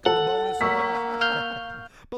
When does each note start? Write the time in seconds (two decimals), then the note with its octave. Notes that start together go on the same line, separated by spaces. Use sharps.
0.06 A4 F#5
0.61 A#3 C#6 E6 B6
1.21 F5 F6 G6